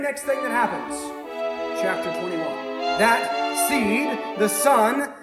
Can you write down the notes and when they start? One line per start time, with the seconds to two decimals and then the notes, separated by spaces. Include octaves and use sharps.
0.24 D4 F#4 A4 D5
1.27 B3 E4 G#4 E5
2.29 C4 E4 G#4
2.80 F5
3.31 D4 F#4 A4 F5
3.84 E5
4.34 A3 D4 G4 D5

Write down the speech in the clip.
next thing that happens, chapter 21. That seed, the son,